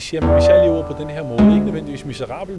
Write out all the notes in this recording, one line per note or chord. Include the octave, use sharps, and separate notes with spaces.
E2 D3 G3 F#5
D2 G#3